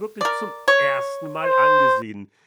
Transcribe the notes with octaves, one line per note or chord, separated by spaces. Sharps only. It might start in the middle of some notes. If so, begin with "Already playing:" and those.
A#4 D5
C#5
C5